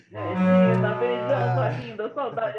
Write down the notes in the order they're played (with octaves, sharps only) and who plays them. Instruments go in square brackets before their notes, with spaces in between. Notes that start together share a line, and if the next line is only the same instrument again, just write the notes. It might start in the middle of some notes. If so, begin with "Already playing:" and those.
[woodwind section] G#2
F#3
B2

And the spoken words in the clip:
sim. Regina, beijão, Ah. sua linda, saudade.